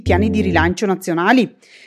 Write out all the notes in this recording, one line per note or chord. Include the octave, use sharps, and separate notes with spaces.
F2